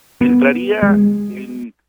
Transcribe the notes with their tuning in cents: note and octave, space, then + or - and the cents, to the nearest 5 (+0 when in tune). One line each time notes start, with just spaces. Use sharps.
B3 -10
G#3 -20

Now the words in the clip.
entraría en